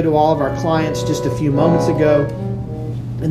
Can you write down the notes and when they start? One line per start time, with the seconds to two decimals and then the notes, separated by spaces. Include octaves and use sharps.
0.34 A#2 C#4 D5
0.72 A#2 F#3 B4
1.53 F3 G#3 C4 C#4 B4
2.00 E3 A#4 C#5
2.33 G3
2.63 D#3